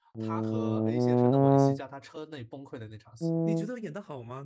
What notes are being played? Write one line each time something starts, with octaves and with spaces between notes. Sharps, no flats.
A2
B2
C#3
E3